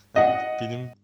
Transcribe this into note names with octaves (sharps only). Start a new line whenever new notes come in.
D#5 F#5